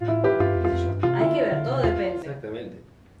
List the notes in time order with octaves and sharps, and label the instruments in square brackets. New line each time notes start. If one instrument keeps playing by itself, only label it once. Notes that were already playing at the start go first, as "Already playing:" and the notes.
Already playing: [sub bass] A2 [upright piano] F4
[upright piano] E4
G4 B4
[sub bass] G2 [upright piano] F4
[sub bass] F2
[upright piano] F4
[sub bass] F2
G2
[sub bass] C3 [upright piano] F4
[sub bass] D3 [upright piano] E4
[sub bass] D3
C3
[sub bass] E2 [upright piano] F4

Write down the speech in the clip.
¿Qué sé yo? Hay que ver, todo depende. Exactamente.